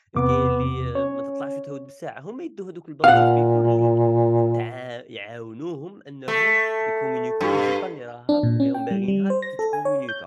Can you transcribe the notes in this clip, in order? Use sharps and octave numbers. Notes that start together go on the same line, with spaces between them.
E2 C3 B3 D6
C#4 C#5
A#2 F5 F#5
A3
G2
D4
A#2
C#4
G5
G3
G3
C5
A#6
A4
G#5
C#5
G6